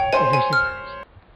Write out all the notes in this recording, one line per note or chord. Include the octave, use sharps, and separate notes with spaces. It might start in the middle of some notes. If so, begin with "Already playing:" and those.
Already playing: C#5 G5
C5 G#5
G#5
F6